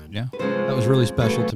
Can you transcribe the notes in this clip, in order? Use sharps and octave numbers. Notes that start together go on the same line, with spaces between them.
B4
C3 F3 G#3 C#4 C5
E2 C#3 F#3 A3 B4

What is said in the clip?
and Yeah. that was really special to